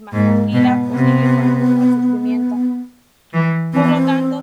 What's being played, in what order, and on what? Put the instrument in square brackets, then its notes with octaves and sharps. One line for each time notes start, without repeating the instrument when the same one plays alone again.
[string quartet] G#2 [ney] A#3
[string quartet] B2 [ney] B3
[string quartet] C3
E3
[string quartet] E3 [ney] C4
[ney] B3
C4